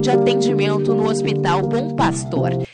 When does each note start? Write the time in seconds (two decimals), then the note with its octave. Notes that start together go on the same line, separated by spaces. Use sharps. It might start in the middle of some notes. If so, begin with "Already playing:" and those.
Already playing: D3 G3 A#3
0.11 G3 A#3
0.49 D3
0.86 G3 A#3
1.24 D3
1.61 G3 A#3
1.99 C2
2.36 C3 F3